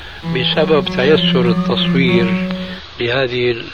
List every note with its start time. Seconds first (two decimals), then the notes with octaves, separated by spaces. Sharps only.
0.23 E3
0.54 F#3
0.85 F#3
1.15 F3
1.46 F#3
1.77 F3
2.07 F#3